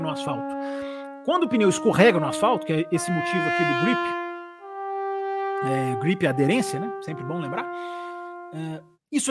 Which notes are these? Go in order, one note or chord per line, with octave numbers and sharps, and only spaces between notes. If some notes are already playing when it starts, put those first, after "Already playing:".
Already playing: C#4
D#4
F4
G4
G4
F4